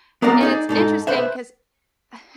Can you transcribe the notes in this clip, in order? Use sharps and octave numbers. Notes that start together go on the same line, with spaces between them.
B3 A#4 D5 F5 A#5
D#4 G#4 D5
G#2 D#4 A4
B4 C5 E5